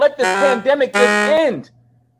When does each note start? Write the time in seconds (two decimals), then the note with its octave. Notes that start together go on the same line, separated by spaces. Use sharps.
0.23 F#3
0.35 G3
0.94 G#3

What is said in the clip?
Let this pandemic just end.